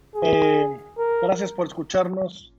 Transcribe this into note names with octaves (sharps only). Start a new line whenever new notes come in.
G#4
A#4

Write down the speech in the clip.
eh, gracias por escucharnos.